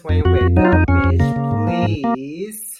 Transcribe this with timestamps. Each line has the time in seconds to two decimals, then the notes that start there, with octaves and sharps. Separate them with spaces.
0.09 F2
0.25 F2 F#4
0.41 F2
0.57 F#3 D#4
0.65 F4
0.72 F2 D#4
0.88 F2 C#4
1.04 F2
1.20 C#3 A#3
1.36 C#3
1.51 G#2
1.67 F3
1.83 G#2
2.04 A#3